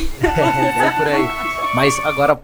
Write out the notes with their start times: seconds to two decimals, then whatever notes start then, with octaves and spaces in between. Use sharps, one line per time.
0.23 F#5 A5
1.12 E5 C#6
1.57 D5
2.01 D6